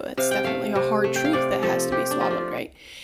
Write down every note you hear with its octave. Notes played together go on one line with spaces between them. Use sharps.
C3 F5
G5
A3 F5
C3
A3
G5
F5
C3 D5
F3 A3 A4
C3 G4
D4
F3 A3 F4
D4